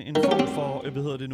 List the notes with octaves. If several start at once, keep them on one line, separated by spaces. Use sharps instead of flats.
D#3
C#4
G4
C4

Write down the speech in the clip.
en form for, øh, hvad hedder det nu?